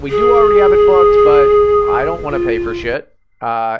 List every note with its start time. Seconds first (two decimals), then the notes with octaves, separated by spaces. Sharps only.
0.10 G#4
2.29 F4